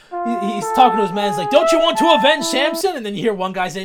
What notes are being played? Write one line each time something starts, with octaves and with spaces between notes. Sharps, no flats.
F4
A4
G#4
E5
A5
E4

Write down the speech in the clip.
he's talking to his men. He's like, "Don't you want to avenge Samson?" And then you hear one guy say,